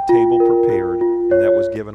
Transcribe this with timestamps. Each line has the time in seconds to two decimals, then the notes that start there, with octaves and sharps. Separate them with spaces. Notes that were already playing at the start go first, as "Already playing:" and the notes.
Already playing: G5
0.09 F4
0.40 A#4
0.70 F4
1.01 F4
1.31 C#5